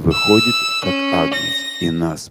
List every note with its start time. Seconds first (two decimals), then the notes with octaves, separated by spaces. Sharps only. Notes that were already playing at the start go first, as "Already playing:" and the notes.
0.12 E6
0.84 C#4
1.33 A#6